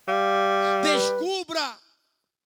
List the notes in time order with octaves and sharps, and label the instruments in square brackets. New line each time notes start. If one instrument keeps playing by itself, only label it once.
[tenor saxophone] G3 [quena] F5
[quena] B4